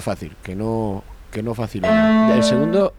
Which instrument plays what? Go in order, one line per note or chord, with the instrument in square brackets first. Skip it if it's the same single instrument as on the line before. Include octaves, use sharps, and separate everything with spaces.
[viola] A3 [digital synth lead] E5
[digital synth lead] D5